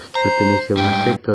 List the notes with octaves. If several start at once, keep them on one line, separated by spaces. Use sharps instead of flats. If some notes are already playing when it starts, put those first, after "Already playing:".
C5 A#5
G#2 G3 G5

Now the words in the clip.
Pertenece a una secta